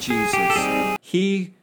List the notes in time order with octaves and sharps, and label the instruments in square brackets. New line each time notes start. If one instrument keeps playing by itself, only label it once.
[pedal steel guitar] G#4
G4
A4
G3 C4 D#4 G#4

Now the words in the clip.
Jesus, He